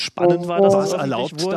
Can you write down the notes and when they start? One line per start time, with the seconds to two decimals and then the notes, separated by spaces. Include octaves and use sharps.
0.21 F3
0.57 G3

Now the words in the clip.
spannend war, dass war es öffentlich erlaubt, wurde.